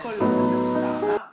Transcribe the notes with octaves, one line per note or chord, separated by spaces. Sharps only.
A2 F#3 B3 D#4
D#4
G#4